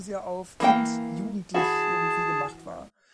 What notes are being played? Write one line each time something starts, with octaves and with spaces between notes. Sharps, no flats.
E3 A#3 G5
E3 F#4 G#4 A5